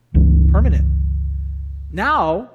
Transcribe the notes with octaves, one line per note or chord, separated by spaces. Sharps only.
G1 C#2 E3